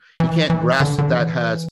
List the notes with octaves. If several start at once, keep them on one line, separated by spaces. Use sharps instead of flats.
E3
E3
D3
D3
E3